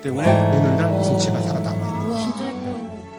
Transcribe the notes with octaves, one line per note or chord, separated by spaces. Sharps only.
G#2 E3 A3 D5 G5